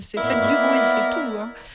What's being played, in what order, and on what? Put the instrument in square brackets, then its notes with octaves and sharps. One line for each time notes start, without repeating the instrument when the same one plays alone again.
[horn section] A#3 B3 E4 A#4 D5 D#5